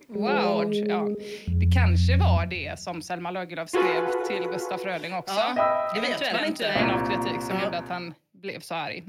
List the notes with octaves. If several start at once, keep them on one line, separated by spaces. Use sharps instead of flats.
G#3
F2
F4 F#4 G#4 A4 B4
D#5 E5 G5 B5 D#6 E6
C2 A#2